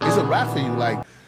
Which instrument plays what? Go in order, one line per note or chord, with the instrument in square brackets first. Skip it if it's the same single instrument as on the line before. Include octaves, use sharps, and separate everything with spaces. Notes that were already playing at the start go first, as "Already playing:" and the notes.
[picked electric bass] A#1 A#2 D#3 [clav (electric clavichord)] E2 D4 G#4 [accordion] E3 B3